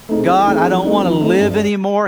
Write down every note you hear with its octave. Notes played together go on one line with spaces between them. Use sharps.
A3 C4 D#4 G#4
E3
A3 C4 D#4 G#4
F3
A3 C4 D#4
F3
A3 C4 D#4
G2